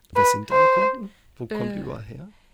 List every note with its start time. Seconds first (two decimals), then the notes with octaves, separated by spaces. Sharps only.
0.16 B4
0.52 C5